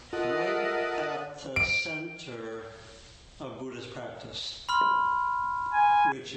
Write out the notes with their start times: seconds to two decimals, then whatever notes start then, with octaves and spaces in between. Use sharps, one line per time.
0.13 F4 A4 A#4 D#5 E5 F#5 D#6
1.56 D7
4.69 B5 C6 F6
5.73 G#5